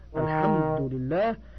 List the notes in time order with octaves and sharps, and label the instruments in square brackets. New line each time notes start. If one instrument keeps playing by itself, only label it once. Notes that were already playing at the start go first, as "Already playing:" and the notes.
[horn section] D#3